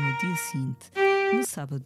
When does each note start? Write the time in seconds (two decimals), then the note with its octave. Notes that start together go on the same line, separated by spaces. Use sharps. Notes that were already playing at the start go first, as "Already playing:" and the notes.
Already playing: A#4
0.96 G4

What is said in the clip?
no dia seguinte. No sábado,